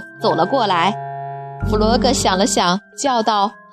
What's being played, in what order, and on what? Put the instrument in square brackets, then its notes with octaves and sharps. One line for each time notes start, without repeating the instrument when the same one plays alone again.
[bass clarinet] C#3
[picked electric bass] F#1 [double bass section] G3 A3